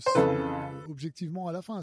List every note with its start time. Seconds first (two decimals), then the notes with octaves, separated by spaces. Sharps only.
0.06 C5
0.15 F2 C#3 E3 A4 B4